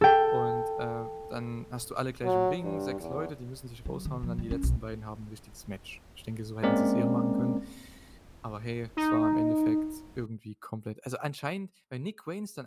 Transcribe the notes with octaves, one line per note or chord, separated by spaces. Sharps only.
A4 G5
F#3
G2
E2
F#3
D3
F3
G3
C#4
B1
G#3 A#3 C4 C#4 A#4 D5
D#4